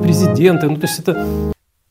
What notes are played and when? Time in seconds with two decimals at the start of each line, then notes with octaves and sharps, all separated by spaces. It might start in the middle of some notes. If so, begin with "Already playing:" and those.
Already playing: G#2 F3 G#3
0.23 D#5
0.53 F5
0.83 G#5
1.13 D#2 D#3 G#3 F5